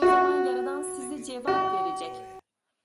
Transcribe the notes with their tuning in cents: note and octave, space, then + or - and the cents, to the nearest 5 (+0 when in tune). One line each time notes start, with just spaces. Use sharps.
F#4 -5
F#4 +40